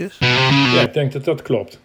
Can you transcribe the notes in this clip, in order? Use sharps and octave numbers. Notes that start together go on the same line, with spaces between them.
B2
C3
C#3
B2